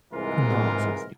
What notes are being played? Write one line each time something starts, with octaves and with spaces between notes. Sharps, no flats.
C2 G#2 E3 G#3 F4 A#4